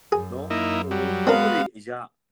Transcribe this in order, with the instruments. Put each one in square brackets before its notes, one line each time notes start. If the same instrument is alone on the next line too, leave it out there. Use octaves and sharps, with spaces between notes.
[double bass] F#2 [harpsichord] G#4
[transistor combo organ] A#3 D#4 E4
F#3 G3
[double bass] G#3 [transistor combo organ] B3 F#4 [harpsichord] C4 D4 A#4 [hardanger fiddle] F5